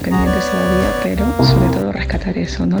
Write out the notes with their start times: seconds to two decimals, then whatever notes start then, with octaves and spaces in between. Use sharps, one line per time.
0.11 F#4 G#4 A#5
0.25 B3 C#5 D5
1.17 A#3
1.39 C2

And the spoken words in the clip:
pendientes todavía, pero sobre todo rescatar eso, ¿no?